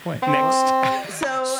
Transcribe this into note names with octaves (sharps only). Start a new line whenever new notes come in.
C4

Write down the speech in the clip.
point. Next, so